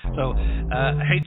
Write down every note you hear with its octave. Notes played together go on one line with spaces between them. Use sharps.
F1
A1
D3